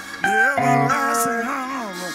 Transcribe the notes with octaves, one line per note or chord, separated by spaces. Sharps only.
G5
C#3 B3 F5
A#3 C#6 E6